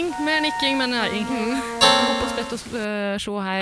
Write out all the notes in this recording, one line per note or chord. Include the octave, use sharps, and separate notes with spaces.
F#5 A#5
A#3
C4 A4 C#5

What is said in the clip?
Booking, mer nikking, mer nei. Mm. Hopp og sprett og uh, sjå hei.